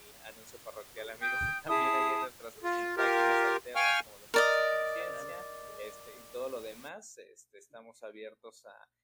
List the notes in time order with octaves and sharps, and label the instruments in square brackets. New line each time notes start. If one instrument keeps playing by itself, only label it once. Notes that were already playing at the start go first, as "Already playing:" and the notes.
[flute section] G5 D#6 G6
E4 G#4 A5 D#6
[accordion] F4
F4 G4 A#4
F5 G5 G#5 C#6 F6
[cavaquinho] A#4 D5 D#5